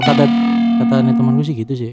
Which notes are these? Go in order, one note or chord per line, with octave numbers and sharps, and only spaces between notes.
A#3 F#5